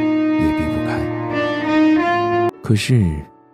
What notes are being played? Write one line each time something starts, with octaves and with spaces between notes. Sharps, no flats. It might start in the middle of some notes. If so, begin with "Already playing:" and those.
Already playing: A#2 D#4
A#2
D4
D#4
A2 F4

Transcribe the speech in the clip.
也避不开。可是，